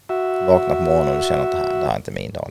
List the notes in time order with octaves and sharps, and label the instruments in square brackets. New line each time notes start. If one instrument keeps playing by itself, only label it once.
[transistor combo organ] F#4 E5